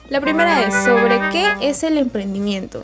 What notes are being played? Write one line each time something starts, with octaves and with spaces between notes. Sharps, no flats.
G3 C5
B4
G#4
F4
G4
B4
B4
G#4
G4
D#4
G#4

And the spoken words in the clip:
La primera es sobre qué es el emprendimiento.